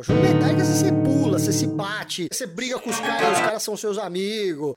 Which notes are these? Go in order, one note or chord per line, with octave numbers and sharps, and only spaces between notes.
A2 D3 D#3 F#3 B3 D#4
A3 A#3
C#4 G#5
F3 F#3 A3 F5
F3 B3 E4